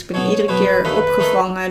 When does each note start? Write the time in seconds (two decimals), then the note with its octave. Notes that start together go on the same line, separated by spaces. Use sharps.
0.14 B2 F#3 B3 C#5
0.48 B2 F#3 B3 B4
0.84 D#2 D#3 A3 D#4 B4
1.19 D#3 A3 D#4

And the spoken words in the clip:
Ik ben iedere keer opgevangen.